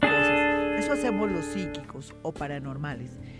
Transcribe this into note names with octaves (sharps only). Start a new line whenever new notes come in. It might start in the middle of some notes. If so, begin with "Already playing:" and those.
D4 G#4 A4 A5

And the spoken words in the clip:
cosas. Eso hacemos los psíquicos o paranormales.